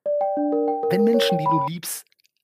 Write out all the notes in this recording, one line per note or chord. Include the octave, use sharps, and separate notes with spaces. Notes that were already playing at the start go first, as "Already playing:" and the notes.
D5
G5
D4
A#4
G5
A#4
A#4
C#5
G5
B5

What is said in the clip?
Wenn Menschen, die du liebst,